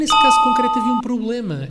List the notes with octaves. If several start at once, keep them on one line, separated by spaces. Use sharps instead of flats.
A5 D#6 F#7